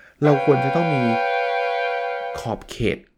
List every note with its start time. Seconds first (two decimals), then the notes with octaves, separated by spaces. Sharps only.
0.24 B4 C#5 F5 G5